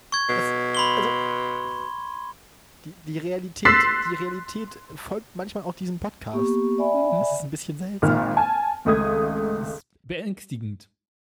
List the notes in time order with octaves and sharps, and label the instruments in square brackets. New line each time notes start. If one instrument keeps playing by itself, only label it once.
[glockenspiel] C#6 G#6
[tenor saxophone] B2
[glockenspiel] B5 C6 G7
[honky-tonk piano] C6 E6 F#6 A6 B6 C7
[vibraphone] A#3 B3 G4 C#6
D5 E5 G#5 B5
[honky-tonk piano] G#1 A#2 D#3 F6
G#5 A5
G#1 C#2 A3 D#6 G#6